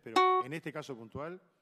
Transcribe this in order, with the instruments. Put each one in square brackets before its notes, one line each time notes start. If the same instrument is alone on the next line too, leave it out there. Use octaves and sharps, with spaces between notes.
[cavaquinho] F#4